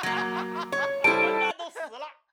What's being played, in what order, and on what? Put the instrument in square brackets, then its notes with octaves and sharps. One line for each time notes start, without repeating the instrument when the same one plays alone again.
[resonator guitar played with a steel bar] F#3 A#3
C#5
[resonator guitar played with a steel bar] G3 E4 [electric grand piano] A4 C5 A5 [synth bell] D7